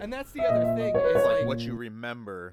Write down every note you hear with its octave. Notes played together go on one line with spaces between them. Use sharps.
E5
A#2 D#5
E5
D#5
C#5
B4
C#5
A#2